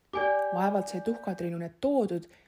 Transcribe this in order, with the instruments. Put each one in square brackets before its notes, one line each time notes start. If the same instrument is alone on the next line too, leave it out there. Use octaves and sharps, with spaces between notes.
[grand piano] G4 [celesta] D5 G#5 D6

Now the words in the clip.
vaevalt sai tuhkatriinu need toodud,